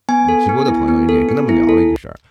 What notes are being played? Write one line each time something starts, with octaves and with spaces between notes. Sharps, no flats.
B3 G#5
A4
B3
E4
B3
A4
B3
E4
A4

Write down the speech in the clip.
你直播的朋友，也跟他们聊了一个事儿。